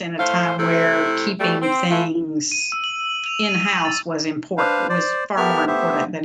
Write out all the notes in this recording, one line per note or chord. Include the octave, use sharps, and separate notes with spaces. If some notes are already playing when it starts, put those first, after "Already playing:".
A2 C5 F5
C3 A3 E4
B2 G3 A3
C4
A2 E3 F4
D#7
E6
F#7
F7
D#7
E6
A6
D4 B4 C5 F5
C5 D5
B3 G4 A4 A#4 E5 F6
A3 B3 G4 C5 E5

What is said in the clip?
in a time where keeping things in house was important, was far more important than